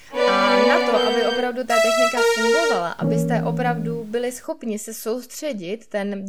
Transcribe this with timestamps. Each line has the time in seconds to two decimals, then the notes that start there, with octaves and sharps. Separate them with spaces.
0.12 B3 C#4 B4 D5
0.90 A#3 B3 G6
1.69 E5
2.17 A#4
3.01 E3 A#3 C#4